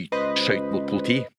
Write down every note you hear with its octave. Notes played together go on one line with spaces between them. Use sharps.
C#2 B4 C5 D#5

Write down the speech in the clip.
mot politi.